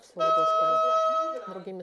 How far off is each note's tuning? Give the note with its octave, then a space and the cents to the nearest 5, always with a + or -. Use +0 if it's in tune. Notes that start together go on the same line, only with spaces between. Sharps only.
E5 -45